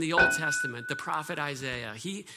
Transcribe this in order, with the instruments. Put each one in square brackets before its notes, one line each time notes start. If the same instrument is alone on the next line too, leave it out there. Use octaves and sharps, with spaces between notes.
[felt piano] F#6 D#7